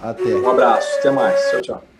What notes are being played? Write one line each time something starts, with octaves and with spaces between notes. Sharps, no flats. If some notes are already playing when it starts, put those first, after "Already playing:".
F#4
G4
C#5
D5
C#5
C#5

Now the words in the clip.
Até. Um abraço. Até mais. Tchau, tchau.